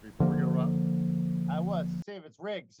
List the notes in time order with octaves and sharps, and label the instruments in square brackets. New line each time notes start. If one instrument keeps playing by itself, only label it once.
[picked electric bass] D3 F3 A#3